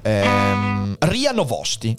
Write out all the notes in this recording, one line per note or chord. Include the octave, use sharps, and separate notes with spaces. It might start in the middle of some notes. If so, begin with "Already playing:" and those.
B3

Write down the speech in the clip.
Ehm, Ria Novosti.